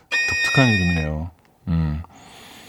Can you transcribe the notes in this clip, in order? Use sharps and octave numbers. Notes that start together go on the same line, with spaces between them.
A#6 D#7